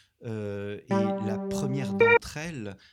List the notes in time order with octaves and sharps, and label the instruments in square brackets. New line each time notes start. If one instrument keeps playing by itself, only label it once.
[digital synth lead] G3
[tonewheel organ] A#4